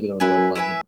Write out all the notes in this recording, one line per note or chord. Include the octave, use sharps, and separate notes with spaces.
F#2 E4 B4 E5 G#5
E4 B4 E5 G#5